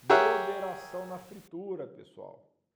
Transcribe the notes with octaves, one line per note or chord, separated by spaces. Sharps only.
G4 G#4 A#4 C#5 E5 F#5